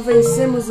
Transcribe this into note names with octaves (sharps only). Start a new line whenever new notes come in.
C#3 A#4
E3